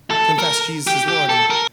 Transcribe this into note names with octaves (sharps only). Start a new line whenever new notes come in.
A4
A#4
G4
G4
A4
A#4